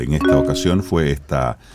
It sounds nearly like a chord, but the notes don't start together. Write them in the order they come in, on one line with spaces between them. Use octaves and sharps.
C#4 F#4 D#5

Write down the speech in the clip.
En esta ocasión fue esta,